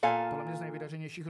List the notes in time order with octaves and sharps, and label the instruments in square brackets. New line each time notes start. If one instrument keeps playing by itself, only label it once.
[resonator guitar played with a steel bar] A#2 A4 F5 G#5